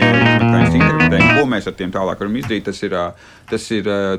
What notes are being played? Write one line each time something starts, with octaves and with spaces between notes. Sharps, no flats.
A#2 D#4
C#4
A#2 D#4
A#2
E2 G#3
D#3 G#3
E2 B3
A#2 E4
D#4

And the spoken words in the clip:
izmeklējumus interpretējam, ko mēs ar tiem tālāk varam izdarīt, tas ir, uh, tas ir, uh,